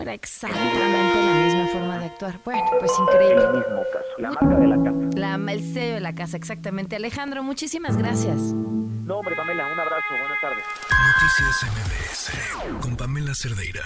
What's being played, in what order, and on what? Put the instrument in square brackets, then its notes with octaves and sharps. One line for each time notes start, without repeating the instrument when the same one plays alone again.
[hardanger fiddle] F4 A#4
[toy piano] A5
B4
C6
C#5
C5
[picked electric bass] E3 C#4
[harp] A2 G3 A3
[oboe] G#4
[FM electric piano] C6 G6 G#6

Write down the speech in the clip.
Era exactamente la misma forma de actuar. Bueno, pues increíble. El mismo caso, la marca de la casa. La, el sello de la casa, exactamente. Alejandro, muchísimas gracias. No, hombre, Pamela, un abrazo, buenas tardes. Noticias MBS con Pamela Cerdeira.